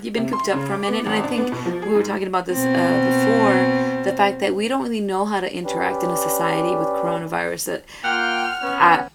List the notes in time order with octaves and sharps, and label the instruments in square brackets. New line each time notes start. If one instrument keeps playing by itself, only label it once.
[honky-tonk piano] C3
C6
C#3
D6
B3
G#1
D4
B3
B2
F3
G#4
G#2
[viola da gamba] B2 C4
[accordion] C#4 D4 G4 B4 D5
[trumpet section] A#3 F4 G5 [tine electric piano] F#5 [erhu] F6
[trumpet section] B3 C#4